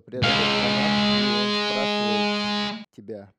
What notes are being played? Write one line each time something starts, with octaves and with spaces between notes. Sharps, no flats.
G#3 F5